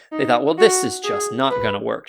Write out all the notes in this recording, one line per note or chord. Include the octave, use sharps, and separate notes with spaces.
D#4
F#4
G#4
B4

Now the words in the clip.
they thought, well, this is just not going to work.